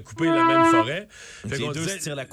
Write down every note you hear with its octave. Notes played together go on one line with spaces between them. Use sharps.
E4